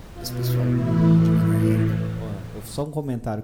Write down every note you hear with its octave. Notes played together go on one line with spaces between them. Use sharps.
B2 F4
E4
A2 E3 E4
A2 E3